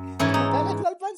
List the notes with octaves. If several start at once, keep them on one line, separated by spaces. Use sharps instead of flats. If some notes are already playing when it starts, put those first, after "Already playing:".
Already playing: F#2
G#2 E3 C#4 E4
D#4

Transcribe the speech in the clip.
¿Tú no cagas, Lalpan?